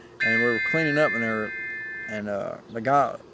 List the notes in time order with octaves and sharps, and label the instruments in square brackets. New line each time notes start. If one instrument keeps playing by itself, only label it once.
[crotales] G6 A6 C7 D#7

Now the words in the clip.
and we were cleaning up in there, and uh, the guy